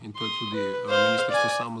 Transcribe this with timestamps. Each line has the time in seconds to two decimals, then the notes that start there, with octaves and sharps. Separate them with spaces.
0.16 C6 D#6
0.54 B4
0.88 C5 F5
1.30 D5 G#5